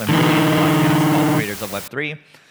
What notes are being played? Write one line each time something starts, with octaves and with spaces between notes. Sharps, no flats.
D3 E3 D#4